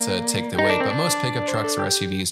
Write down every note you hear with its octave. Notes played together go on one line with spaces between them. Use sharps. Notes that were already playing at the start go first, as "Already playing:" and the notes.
Already playing: A#3 D5
D#4 G4
A4
D4 A#4
C4
D4 D5
D5
D5
C5
A4
G4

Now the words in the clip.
to take the weight. But most pickup trucks or SUVs,